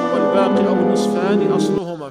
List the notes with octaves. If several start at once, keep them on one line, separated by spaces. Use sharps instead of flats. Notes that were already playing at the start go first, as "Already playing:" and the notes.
Already playing: B3 D4
G#3 C4
G3 B3
G#3
G3 B3
F3 G#3
G3
G#3
D#3 G3
D#3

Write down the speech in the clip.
والباقي أو النصفان أصلهما